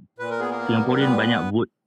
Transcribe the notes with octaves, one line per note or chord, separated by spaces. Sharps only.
A#2 B4
A#4
B3 G#4
A#3 A#4
B3
G3
A#4
A#2 B3 B4
B3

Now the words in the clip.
Singaporean banyak vote